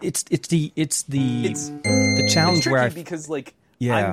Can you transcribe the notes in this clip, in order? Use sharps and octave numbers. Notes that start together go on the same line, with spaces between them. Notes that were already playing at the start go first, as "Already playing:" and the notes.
D3
G#2 B3 C4 C7